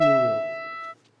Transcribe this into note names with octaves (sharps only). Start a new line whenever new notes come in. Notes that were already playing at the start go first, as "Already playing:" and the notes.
Already playing: E5